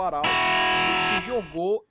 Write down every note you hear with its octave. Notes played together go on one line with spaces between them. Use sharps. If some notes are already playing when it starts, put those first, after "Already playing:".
E4 F#4